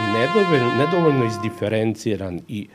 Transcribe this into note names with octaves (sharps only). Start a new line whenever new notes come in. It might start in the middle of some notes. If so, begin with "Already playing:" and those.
Already playing: F4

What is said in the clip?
nedovoljno, nedovoljno izdiferenciran i